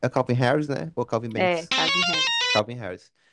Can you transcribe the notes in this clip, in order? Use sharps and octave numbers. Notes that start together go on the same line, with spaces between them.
C4
C#5
F5
C5
A#5
B4